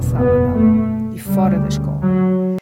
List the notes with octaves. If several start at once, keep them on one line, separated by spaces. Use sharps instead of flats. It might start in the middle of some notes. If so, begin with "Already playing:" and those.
Already playing: F#1 E2 B2
B3
A3
D2 C#3 G3
F#3